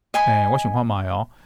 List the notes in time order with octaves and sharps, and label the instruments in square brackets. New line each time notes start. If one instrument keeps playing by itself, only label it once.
[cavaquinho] D#5 G#5 B5